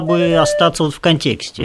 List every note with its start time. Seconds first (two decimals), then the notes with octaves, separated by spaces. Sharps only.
0.07 D#5
0.19 C#5
0.31 D5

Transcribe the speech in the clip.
дабы остаться вот в контексте.